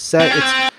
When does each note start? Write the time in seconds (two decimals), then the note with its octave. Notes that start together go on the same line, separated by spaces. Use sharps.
0.20 C4
0.31 C#4
0.41 C4